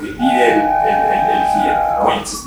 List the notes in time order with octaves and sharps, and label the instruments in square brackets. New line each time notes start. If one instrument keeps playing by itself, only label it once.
[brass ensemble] D#5 F5 G5 G#5